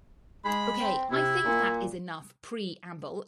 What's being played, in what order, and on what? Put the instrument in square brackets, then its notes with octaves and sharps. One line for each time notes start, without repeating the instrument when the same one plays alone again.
[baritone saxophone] G#3 [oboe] B5
[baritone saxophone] C4
[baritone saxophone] C3 [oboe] E4
[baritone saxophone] A#2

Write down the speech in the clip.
Okay, I think that is enough preamble.